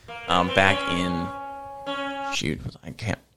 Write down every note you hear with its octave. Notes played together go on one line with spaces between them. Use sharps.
A#3
B3
C4
C#4
C#4